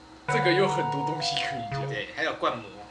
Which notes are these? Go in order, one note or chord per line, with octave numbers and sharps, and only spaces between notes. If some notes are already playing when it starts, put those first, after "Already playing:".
D3 B4 C#5 F#5
A#5
F5
C#3